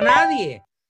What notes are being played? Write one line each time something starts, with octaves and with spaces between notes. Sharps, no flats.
D5
B5
G5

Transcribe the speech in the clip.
nadie.